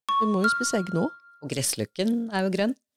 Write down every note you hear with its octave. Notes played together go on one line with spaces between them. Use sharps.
C#6
F6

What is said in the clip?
vi må jo spise egg nå. Og gressløkken er jo grønn.